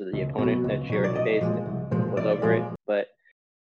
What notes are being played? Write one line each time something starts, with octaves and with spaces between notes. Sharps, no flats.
C#2
B2 F#3
C#2
B2 F#3
D5
C2 D#5
A#2 F3 G#3
C2
A#2 F3 G#3
C2 D5
A#2 F3 G#3